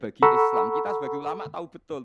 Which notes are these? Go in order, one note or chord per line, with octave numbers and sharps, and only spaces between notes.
A4 F#5 A#5 B5 C#6 E6